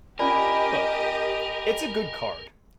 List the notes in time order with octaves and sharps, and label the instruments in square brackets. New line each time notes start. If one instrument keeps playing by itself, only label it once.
[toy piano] C#4 F4 D5 [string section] G4 D#5 [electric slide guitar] A#4 [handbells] G#5 B5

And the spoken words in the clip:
Look, it's a good card.